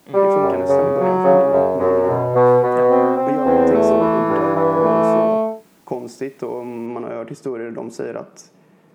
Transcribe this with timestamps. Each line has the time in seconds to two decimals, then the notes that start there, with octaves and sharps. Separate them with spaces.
0.14 G3
0.42 F#2
0.69 C#3
0.97 F#3
1.25 C#3
1.52 F#2
1.80 F#2
2.07 B2
2.35 B2
2.63 B2
2.89 C4
3.17 C4
3.46 E2
3.73 A3
4.00 E3
4.28 G2
4.56 E3
4.83 A3